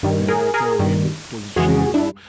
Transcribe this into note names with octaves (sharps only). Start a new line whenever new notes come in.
G2 D#3 G3
G#4 A#4
G#4 A#4
G2 D#3 G3
F2 C#3 E3 G#3 F#4 G#4
D4 E4